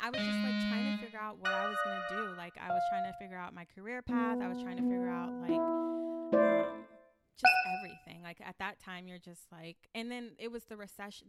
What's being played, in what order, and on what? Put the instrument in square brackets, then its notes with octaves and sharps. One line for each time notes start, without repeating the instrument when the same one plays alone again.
[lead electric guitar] G#3 D#5
[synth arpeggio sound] D5 F5 D#6 F#6 A#6
[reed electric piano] F5
[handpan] B3
B3
E4
A3 E4 C5 D5
[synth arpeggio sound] F#5 D#7 E7